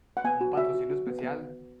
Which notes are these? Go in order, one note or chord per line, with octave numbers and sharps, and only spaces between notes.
F#5
B3 G#5
F#4
F#4 E5
F#4
F#4
B3
B3